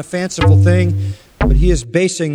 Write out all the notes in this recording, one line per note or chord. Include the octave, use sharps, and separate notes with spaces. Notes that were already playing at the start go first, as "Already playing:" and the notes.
G2
G1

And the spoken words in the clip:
a fanciful thing, but he is basing